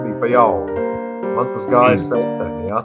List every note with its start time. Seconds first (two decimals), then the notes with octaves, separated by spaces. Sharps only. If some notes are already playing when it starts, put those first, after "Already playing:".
Already playing: C3 D#4
0.30 G3 D4
0.68 A#4
0.76 A#3 C5
1.23 G3 C5
1.68 D3
2.14 A#3 D5